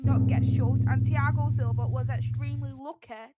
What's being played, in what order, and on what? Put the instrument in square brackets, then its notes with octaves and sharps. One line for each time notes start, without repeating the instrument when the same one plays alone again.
[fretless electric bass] A#1 G2 A#2 C4